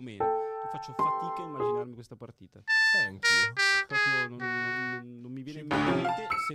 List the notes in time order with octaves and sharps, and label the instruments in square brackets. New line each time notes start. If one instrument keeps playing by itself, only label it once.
[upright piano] A4 G5
[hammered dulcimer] C6
[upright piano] G#4
[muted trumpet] A5
A#4
G4
G#4
F#4
[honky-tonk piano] A1 D2 D3
C3 F3 C#4
F5 A5
E6 C#7